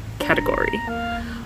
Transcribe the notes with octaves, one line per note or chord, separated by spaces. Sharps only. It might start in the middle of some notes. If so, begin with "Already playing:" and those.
D4 A#5
A#3 F5